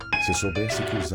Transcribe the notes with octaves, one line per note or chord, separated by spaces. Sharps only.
F6
G#5 D#7
F6
D5
F#4 G4 E5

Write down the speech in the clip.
se soubesse que os